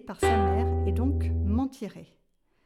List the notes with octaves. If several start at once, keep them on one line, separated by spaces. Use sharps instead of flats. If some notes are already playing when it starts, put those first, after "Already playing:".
E2 G4 B4 G5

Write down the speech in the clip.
par sa mère et donc mentirait.